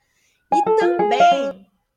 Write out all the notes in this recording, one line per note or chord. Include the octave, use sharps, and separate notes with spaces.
G#5
A4
F4
G#4
F5
C#4